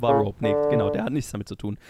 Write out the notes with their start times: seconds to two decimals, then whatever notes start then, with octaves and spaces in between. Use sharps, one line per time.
0.08 C#3
0.43 D3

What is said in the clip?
War Rope. Nee, genau, der hat nichts damit zu tun.